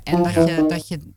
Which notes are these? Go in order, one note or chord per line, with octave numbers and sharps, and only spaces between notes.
F3
E3
D#3